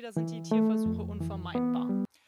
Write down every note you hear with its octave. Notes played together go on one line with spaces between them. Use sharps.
E3
A3
F2
E3
B3
G3